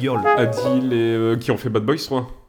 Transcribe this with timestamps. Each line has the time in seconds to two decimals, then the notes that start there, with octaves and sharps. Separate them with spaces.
0.13 G#5
0.24 G#4 F5
0.35 D#5
0.45 C#5
0.57 B4
0.65 C#5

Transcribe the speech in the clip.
Girl. Adil et euh, qui ont fait Bad Boys 3.